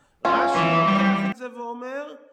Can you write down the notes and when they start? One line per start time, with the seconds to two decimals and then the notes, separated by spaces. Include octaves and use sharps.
0.25 C#4 F4
0.54 E3
0.85 G3